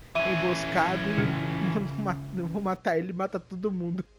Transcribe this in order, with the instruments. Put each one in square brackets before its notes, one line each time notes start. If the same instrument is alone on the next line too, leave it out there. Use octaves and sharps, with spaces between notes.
[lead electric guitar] E3 C#4 [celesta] E5 D#7
[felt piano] C#2 F6 G#6